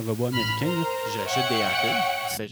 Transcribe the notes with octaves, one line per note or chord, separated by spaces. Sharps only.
A1 B5 F6
A#4 C5 A#5
C#5 E5 F#5 G5 C#7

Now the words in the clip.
robot américain, là. j'achète des hackers Ben,